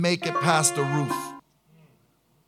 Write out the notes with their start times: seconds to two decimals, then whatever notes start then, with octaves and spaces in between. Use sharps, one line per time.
0.22 F4 F5
0.35 A4 C#5 C#6
1.10 C#4 B5 C6